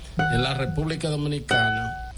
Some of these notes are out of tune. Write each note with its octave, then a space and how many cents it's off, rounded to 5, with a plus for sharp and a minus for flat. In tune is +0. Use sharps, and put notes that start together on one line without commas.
F#5 +5
F#5 +25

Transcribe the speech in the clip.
en la República Dominicana